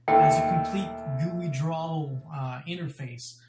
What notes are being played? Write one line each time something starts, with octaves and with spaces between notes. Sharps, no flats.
D#2 A3 E4 G5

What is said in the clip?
as a complete GUI draw uh, interface.